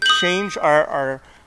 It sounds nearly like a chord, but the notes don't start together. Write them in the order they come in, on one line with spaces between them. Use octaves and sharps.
G6 F#7 D#6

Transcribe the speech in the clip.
change our, our